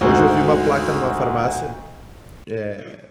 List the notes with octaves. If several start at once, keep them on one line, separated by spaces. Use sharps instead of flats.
D2 G#2 F#4 C5